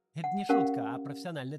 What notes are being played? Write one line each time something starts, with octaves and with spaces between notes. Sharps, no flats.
F#5
C#4 G4 A#4 F5 F#5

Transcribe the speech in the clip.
Это не шутка, а профессиональное